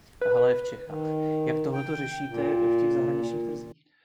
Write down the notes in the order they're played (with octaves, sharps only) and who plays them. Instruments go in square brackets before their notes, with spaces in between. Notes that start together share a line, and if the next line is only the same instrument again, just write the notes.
[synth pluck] B4
[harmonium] D#3
G5
A#2